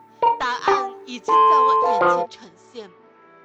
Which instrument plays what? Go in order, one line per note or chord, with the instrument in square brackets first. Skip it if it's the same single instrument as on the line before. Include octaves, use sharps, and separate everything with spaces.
[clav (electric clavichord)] A#4
G4
[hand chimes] A4 A5 C6
B4 F5 A5
[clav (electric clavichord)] F3